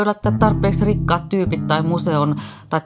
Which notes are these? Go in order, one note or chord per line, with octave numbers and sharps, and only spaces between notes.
A2
E1 C3 D#3 E3
G#2 D3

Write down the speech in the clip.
olla, että tarpeeksi rikkaat tyypit tai museon tai